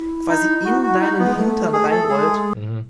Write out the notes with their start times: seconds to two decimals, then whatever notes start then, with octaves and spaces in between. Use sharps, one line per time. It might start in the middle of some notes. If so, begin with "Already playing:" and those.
Already playing: E4
0.29 D#4
0.65 F#4
0.83 F#4
1.01 D#4
1.19 B3
1.25 G#3
1.36 A3
1.73 G#4
1.91 A4
2.09 G#3 G#4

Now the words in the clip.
quasi in deinen Hintern reinrollt, Mhm.